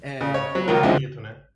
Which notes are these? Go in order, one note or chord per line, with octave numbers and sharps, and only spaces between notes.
C#3
C#5
F#3
C#2 D#3 F4 A#4
F3 G#3 C#4 D4 E4